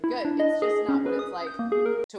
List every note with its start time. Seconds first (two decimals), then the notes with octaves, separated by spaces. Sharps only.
0.04 E4
0.25 D4
0.39 D#5
0.62 G#4
0.89 C#4
1.06 B4
1.19 D#6
1.47 G6
1.59 A#3
1.72 G#4
1.86 A#4